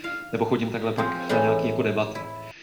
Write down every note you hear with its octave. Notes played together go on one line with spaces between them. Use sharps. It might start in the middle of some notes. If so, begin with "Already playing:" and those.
F5
F3 C4 G#4
A2 E3 D#4 G#4 A4
E4